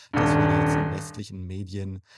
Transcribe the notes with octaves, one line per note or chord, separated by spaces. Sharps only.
D#1 G2